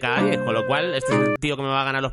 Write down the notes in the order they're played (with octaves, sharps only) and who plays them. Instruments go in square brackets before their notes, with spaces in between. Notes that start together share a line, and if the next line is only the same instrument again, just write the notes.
[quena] A#4
[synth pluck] C3 G3 A#3 D4 [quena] C5
[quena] C5
[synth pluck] A#2 G#3 D#4 G#4 [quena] D5